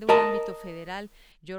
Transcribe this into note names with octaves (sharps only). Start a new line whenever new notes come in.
A#4 D#5 A5